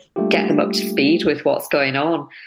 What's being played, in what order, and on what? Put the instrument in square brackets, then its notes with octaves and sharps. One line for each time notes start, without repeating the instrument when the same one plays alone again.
[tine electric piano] G3 A3 A#3 D4 F4 G4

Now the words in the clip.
get them up to speed with what's going on.